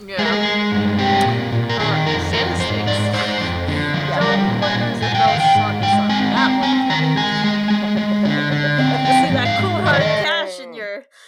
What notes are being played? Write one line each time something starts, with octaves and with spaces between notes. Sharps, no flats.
G#3 G#4
A#4
G#4
G#3
G2
C4 G4
A#2
A#2
A#4
D#3 G#4
F2 A#4
F2 A#4
G#2 C5
G#2 D5
G#2 C5
F2
D3
F3
G3 A#4
A#2
G#5
A#2
G#2 G#5
G5
D#3 F5
G5
G#2
G#3 G5
C4 G#5
C4 A#5
C4 G#5
D#3 A#5
G#3 G#5
G#3
G#3
G#3
D3
D3
C4
F3 G5
G#2
F5
G#2
D#3 D#5
D5
D#5